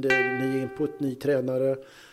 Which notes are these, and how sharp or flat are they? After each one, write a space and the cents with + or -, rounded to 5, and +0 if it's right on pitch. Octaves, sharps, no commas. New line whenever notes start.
G4 -15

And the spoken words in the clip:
Det är ny input, ny tränare.